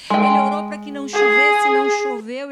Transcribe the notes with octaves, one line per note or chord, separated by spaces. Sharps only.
G#3 G5
G#4